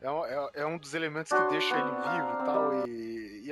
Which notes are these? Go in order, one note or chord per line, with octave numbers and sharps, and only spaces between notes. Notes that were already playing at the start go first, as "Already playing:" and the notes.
D4 F#4 C#5 C6
C6
B3 C4
F5 A#5
C4
G3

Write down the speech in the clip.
É, um- é- é um dos elementos que deixa ele vivo e tal, e, e